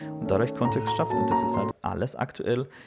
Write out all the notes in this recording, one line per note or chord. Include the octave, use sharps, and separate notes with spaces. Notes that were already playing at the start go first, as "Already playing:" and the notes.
Already playing: D#3 A3 C#4
A3 C#4
A2 A#5
A#5
F#3 A#3 C#4 A5
A#5
A2 C6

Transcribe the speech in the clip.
und dadurch Kontext schafft. Und das ist halt alles aktuell